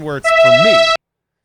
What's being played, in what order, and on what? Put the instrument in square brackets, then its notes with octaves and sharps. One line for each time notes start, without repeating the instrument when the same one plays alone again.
[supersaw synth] E5